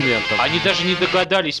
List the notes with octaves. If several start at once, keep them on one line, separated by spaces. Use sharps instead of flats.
E3 G#4
G#4 C5
A2
F3
D3 E3